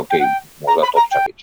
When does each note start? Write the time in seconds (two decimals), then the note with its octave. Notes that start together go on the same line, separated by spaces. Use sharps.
0.10 G5
0.19 F#5
0.24 G5
0.67 A#5
0.82 B5
0.96 A#5
1.11 G5